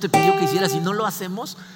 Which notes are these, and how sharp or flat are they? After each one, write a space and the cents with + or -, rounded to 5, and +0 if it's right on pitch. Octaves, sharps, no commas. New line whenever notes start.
G4 +0 G5 -15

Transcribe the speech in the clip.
te pidió que hicieras y no lo hacemos,